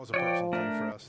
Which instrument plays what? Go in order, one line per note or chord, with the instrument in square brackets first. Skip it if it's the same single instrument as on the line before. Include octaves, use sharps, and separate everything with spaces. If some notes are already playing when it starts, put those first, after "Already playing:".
[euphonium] F3 [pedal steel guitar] C#5 D5 G5
[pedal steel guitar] A3 D4 A#4